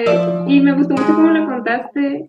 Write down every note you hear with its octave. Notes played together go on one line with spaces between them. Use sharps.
F3 D5 E5
G#3